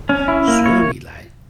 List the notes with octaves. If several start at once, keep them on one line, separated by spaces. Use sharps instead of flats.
C#4
E4
A#3
C#5